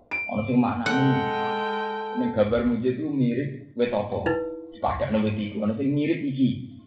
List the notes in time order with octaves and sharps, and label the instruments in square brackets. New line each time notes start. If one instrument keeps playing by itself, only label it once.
[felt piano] D7
[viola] G#3 G5 [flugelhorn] A4 [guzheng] F#5
[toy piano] D#4 E4 B4